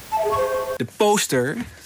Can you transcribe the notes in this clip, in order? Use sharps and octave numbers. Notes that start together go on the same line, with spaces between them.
A5
E5
G#4
C#6
C5